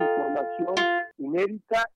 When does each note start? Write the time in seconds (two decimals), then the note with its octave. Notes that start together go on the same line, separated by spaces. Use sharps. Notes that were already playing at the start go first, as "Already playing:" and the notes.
Already playing: F4 A4 D#5 G5 A#5
0.77 F4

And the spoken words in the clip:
información inédita,